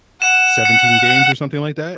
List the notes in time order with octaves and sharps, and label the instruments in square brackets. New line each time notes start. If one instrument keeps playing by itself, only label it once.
[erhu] F#5 [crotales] E7
[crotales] C#7
C#7